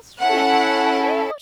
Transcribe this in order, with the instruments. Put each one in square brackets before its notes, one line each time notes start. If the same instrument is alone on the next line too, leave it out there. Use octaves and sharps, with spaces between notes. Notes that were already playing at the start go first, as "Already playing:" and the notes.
[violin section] C#4 E4 A4 F#5